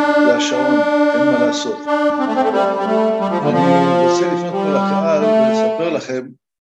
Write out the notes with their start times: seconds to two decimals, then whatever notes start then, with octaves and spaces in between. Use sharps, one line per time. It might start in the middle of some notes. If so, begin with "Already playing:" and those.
Already playing: D4
0.51 D4
1.86 D4
2.19 C4
2.27 A3
2.36 C4
2.43 A3
2.53 G3
2.79 G3
2.86 A3
3.20 G3
3.30 F3
3.42 D3
3.53 F3
4.52 G3
5.20 A3